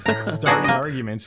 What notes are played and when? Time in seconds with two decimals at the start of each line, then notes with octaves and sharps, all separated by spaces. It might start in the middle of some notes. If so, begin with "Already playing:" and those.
0.06 A2 A#5
0.46 B3 D4 D#4 F#4 G#4 F#5
0.64 A#3 D#5